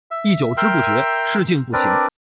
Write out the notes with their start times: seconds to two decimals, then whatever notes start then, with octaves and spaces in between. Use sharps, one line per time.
0.11 E5
0.57 A#4 E5 G5 C6 E6 F6
1.73 C4 D4 A#4 B4 D5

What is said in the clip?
一久之不绝，事竟不行。